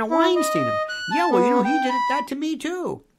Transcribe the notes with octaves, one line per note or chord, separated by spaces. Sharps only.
E4
D#5
F#6
A5
B3
G5
B5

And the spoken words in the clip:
to Weinstein him. Yeah, well, you know, he did it, that to me too.